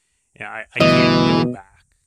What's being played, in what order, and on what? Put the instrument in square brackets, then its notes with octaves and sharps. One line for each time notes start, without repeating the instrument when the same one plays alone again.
[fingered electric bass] D2 G2 [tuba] B2 [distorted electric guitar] E3 [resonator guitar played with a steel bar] D#5